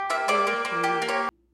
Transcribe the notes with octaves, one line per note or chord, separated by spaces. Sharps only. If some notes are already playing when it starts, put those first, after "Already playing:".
Already playing: G4
A#3 E5
A#3 D5
A#3
A#3
G4
A#3
C#5